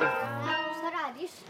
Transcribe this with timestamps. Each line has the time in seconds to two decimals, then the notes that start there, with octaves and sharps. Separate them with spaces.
0.01 A#4 C5 G5 A5
0.21 A#2
0.46 E4 D#5 A#5